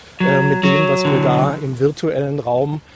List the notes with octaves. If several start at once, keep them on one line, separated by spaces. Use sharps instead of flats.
F#3
F#3
D3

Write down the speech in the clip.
äh, mit dem, was mir da im virtuellen Raum